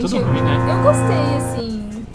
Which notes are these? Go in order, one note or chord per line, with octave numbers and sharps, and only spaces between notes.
F2 A#2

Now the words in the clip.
Tudo ruim, né? Eu gostei, assim.